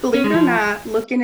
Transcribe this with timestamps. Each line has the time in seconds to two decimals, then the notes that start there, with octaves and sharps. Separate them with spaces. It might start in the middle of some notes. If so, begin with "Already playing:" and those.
0.14 C#4
0.24 G#3
0.34 F3